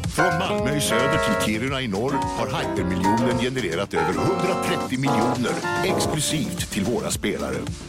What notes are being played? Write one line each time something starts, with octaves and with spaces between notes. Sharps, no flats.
C5 F5 F#5
G#3
A#4 C#5 E5
B3 C#4 F#4 A#5
C3
F2 E3 D#4 E4 G5
C3 G3 C#4 D4
D2 A2 D4 G#4 A5 A#5
F3 F#3 A3 A#3 F4
A4 A#4 G5 G#5
F#3 A#3 C4 C6 E6
D3 A#3 B3 C#4 E4
E3 C4
F4 F5 A5 A#5
G2 A#2 C#3 E3 G#3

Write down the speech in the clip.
Från Malmö i söder till Kiruna i norr har hypermiljonen genererat över 130 miljoner exklusivt till våra spelare.